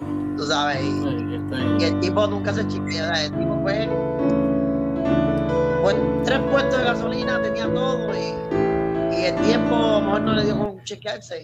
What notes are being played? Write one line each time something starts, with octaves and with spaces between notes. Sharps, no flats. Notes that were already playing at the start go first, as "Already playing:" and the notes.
Already playing: G1 G2 D3
G1 G2 D3
G1 G2 D3 D4
G1 G2 D3
D2 C#3 E3 E4
B4
A4
D2 C#3 E3 C#4
E4
D2 C#3 E3 D4
A4
B4
B4
D2 C#3 E3 A4
B4
C#5
B4
A1 A2 E3 B4
A4
B4
C#5
A1 A2 E3 B4
A4
A1 A2 E3 G4
E4
A1 A2 E3 D4
D4
D4
E1 D2 C#3 E3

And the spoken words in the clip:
tú sabes. Y, el tipo nunca se chequea. El tipo, pues, pues, tres puestos de gasolina, tenía todo y, y el tiempo a lo mejor no le dio con chequearse.